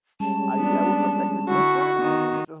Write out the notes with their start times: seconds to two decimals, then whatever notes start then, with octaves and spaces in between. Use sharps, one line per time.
0.20 G3 G#3 C#4 A5
0.57 B3 D4
1.48 D3 E4 F#4 C#6
1.99 D#3 B3 D#4